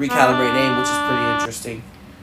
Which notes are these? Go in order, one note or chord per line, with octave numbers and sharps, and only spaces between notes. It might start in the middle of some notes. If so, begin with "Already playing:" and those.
B3
D4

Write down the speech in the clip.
recalibrate aim, which is pretty interesting.